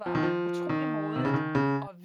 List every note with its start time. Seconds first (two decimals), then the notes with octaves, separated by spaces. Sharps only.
0.06 F3
0.15 D#3
0.23 F3
0.69 D#3
1.16 C3
1.25 C#3
1.34 D#3
1.55 C#3